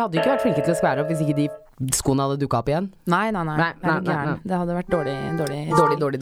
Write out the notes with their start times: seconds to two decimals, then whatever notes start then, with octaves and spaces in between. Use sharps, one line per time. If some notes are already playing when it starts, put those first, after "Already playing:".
0.17 A4 C#5 D#5 E5 A5
4.90 G4
5.71 A#4 A5 D6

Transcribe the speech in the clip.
hadde jo ikke vært flinke til å skvære opp hvis ikke de skoene hadde dukka opp igjen. Nei, nei, nei. Nei, nei, nei, nei. Det hadde vært dårlig Dårlig, Dårlig, dårlig,